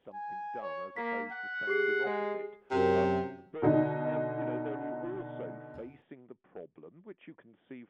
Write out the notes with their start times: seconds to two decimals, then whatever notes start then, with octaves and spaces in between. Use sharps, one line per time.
0.13 G#5
0.62 C#5
0.96 A#3 B6
1.31 F#5
1.67 G4 G#4 C7
2.05 G#3
2.71 F#2 C3
3.62 B2 D3 D#4